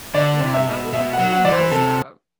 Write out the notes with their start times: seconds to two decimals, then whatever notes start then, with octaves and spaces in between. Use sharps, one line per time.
0.14 D3 D5
0.41 C3
0.54 E5
0.67 B2
0.93 B2 E5
1.13 F#5
1.19 F#3
1.32 F#5
1.45 E3 D5
1.52 C5
1.71 C3 A4